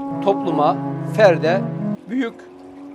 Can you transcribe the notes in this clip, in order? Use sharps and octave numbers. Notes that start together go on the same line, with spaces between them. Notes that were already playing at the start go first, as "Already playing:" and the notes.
Already playing: C#4
C#3 E3
C#3 E3
A#3
G#3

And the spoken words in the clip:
topluma, ferde büyük